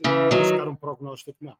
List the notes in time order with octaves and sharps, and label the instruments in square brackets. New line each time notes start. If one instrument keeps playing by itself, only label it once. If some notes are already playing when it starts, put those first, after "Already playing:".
[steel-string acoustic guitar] C#3 E3
D#3 F#3